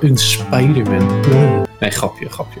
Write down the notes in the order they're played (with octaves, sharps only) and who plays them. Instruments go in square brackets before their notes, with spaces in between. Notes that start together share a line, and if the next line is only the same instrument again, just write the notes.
[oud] A2
G2
F#2
[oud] G2 [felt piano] B3
[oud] B2
A2
D3
[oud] C3 [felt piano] A3